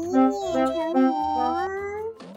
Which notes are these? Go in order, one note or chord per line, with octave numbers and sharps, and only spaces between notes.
C4 D5
E5
C4
E5
C4 G5
B3